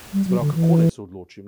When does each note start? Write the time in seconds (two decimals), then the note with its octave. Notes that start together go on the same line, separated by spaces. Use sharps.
0.13 G3
0.27 F#3
0.40 D3
0.54 E3